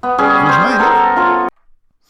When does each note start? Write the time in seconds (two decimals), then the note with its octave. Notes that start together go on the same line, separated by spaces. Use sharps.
0.03 B3
0.18 G3 C#4 G#4
0.49 C5
0.78 B3 A4 A#4
1.16 F4 A4 C#5